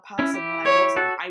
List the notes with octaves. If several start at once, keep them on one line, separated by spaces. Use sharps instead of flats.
C#4 E4
E4 G4
C#5
F#4 A4